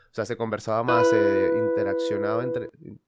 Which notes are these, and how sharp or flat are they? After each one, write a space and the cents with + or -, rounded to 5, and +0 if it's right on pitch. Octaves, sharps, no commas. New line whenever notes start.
E4 +25 B4 +0